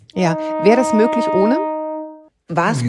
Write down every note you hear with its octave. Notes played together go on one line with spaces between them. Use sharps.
D#4